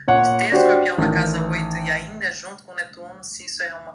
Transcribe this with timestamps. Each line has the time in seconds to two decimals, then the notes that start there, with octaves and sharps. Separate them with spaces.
0.08 A#2 C#5 F#5
0.52 D4 F#4 G4 C5
0.98 A1 D#3